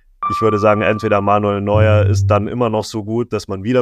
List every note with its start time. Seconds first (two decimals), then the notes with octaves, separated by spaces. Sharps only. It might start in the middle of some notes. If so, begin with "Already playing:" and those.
0.23 D6
1.74 G2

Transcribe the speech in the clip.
ich würde sagen, entweder Manuel Neuer ist dann immer noch so gut, dass man wieder